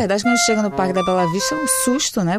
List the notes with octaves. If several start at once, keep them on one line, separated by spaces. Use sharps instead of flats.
F5
C#3
D6
B5
C5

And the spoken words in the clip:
verdade, quando a gente chega no Parque da Bela Vista, um susto, né?